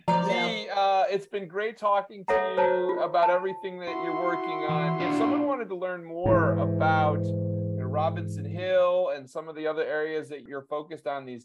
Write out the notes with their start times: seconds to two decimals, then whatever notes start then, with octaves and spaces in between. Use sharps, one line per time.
0.08 F3 A#4 C5 D5 A#5
2.28 A4 C#5 E5 F#5 A#5
2.57 C5 C#5 A5 A#5
2.89 F4
3.23 A5
3.87 E4 F#4 C6
4.69 E3
5.00 D4 F4 C5
6.25 G#2 E3